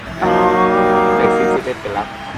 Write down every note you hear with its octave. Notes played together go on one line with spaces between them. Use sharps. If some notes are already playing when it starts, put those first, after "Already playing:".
F#3 A#3 D#4